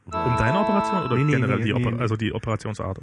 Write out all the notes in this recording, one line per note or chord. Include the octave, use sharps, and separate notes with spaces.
A3 E4 E6